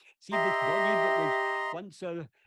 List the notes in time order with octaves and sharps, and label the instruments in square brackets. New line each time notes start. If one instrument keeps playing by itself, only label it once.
[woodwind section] G4 E5 [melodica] D#5 A#5 C6